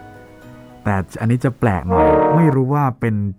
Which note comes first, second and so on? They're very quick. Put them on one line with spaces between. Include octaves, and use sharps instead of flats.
A#3 F#3 D#4 D3